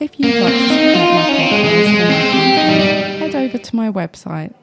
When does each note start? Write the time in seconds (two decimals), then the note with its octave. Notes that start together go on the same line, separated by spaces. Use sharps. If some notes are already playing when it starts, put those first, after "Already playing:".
0.24 A#3
0.47 C4
0.70 D#4
0.94 F4
1.17 D#4
1.29 C#4
1.40 C4
1.52 G#3
1.64 G#3
1.87 G#3
2.09 C4
2.33 G4
2.57 D#4
2.68 G3
2.79 G3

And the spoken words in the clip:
If you'd like to support my podcast and my content, head over to my website